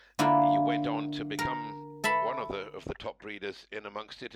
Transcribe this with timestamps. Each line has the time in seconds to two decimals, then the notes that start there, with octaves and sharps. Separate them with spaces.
0.19 D3 A#3 E4 F4
1.39 A#4
2.04 A4 E5 A5 B5